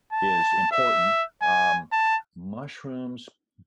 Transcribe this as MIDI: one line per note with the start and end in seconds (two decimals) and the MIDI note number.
0.13 0.68 81
0.72 1.23 76
1.42 1.80 80
1.92 2.17 81